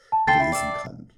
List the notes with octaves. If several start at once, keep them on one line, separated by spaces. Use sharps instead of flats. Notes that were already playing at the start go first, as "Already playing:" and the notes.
A5
A4 G5 C6 A6 C7
E4
D5 E5